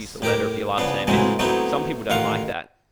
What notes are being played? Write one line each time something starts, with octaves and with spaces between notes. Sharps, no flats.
A2 G4 A#4 D6
C#3 F3 B3 D4
A2 C#3 E3 F#3 G#3 C4
F#3 A3 B3 C4 D#4 E4
A1 D#3 F4 F5 F#5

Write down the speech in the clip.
use the letter of your last name, and some people don't like that.